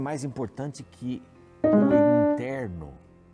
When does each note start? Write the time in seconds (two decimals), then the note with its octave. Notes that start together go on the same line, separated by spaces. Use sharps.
1.64 D#4
1.73 G#3
1.82 C#4
1.91 D4